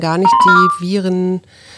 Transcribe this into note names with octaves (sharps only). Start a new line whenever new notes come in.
A#5
C6
B5
F6
D6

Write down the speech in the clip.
gar nicht die Viren